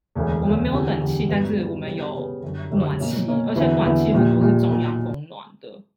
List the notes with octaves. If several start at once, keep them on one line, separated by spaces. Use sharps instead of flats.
E1 D2 C#3
E1 D2 C#3
E2 D3 G3
E2 D3 G3
G2 F#3 B3
G2 F#3 B3
C#3 G3 B3
C#3 G3 B3
F#2 D3 G3
F#2 D3 G3
B2 A#3 C#4
B2 A#3 C#4
E2 D3 F#3 B3 E4
E2 D3 F#3 B3 E4
A#1 A#2 G3
A#1 A#2 G3
B1 A#2 F#3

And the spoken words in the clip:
我们没有冷气，但是我们有暖暖气气，而且暖气很多是中央供暖的。